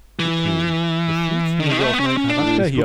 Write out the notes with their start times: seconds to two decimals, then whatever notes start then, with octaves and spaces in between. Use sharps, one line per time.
0.19 E3
1.60 D#3
1.66 D3
1.71 D#3
1.82 A3
1.93 B3
2.00 C#4
2.06 C4
2.17 C#4
2.29 D4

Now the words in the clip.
Okay. Was schielst denn du so auf meinen Charakter ich hier?